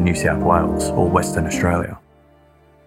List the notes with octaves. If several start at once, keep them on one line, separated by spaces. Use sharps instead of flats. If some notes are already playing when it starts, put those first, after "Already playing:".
Already playing: D#2 D3 G3 D#4 G4
D#4
F4
D#4
F4
D#4
F4
D#4
F4
D#4
C4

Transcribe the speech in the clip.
New South Wales or Western Australia.